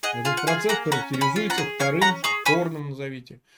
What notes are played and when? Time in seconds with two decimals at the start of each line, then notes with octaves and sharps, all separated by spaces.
0.03 G#4 D#5 F#5
0.25 F4 F5 G#5
0.37 F#5
0.47 G#4 F5 G#5
0.69 A#3 F#5 A#5
0.92 C#4 F#5 A#5
1.14 C#4
1.21 G#5 B5
1.36 F4
1.50 F#5 A#5
1.58 G#4
1.80 C#4 F5 G#5
2.02 C#4 F#5 A#5
2.24 G#4 A#5 C#6
2.46 C#4 G#5 B5